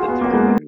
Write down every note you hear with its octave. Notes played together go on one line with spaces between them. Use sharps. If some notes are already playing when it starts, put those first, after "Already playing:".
Already playing: F4 F#4 G#4
B3
A#3
G#3 B3